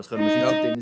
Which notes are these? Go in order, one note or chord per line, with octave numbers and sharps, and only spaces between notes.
D#4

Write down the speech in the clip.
Es können auch Schweizer Ja.